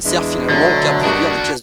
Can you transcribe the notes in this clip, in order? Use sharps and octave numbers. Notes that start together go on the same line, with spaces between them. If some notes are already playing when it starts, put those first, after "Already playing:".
E2 G#3 D4 E5
B2 D3 F#3 A3
G2 D4 F#4 A#4 D#5